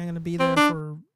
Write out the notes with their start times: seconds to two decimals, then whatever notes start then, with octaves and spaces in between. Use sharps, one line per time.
0.39 C4
0.56 D4